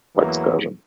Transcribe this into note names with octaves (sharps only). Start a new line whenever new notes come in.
E2 E3 F#3 A#3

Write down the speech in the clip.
так скажем.